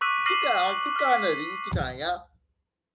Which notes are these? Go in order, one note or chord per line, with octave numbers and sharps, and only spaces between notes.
C#6 D6 E6 F#6 B6 D#7
D6 F6 A#6 C7 D#7 F#7
F6 B6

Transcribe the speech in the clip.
iki tane bir tane değil iki tane ya